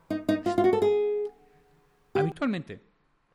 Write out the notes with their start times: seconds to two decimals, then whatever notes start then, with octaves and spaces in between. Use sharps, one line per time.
0.10 D#4
0.29 D#4
0.46 F4
0.58 F4
0.64 F#4
0.73 A4
0.82 G#4
2.15 G4